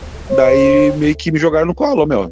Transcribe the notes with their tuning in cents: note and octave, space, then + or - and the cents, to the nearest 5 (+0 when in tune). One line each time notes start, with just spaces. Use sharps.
C5 +40